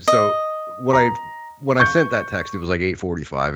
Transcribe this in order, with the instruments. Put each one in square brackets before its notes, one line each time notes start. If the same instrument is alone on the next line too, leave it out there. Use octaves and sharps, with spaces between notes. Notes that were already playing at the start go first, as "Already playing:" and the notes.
[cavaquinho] D#5
[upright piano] A#5
C#6 G6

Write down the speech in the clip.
So what I when I sent that text, it was like eight forty five.